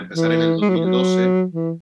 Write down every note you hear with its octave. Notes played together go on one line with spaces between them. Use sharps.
E3
G#3
F#3
E3
F#3
E3